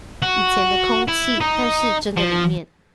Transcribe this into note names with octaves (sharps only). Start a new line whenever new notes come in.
F#4
E4
D#4
F3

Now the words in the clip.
以前的空气，但是真的里面